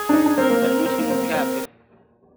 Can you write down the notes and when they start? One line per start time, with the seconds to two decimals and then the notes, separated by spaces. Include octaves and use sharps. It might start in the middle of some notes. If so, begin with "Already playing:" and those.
Already playing: G#4
0.09 D4
0.13 D#4
0.26 D4
0.38 C4 A#4
0.50 A#3
0.62 C4
0.86 C4 A#4
0.98 A#3
1.10 C4
1.21 A#3
1.33 C4 A#4